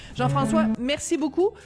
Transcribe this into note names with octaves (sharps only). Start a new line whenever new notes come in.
C#3
A3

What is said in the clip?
Jean-François, merci beaucoup.